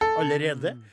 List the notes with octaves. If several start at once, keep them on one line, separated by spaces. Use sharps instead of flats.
A4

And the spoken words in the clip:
allerede, Mm.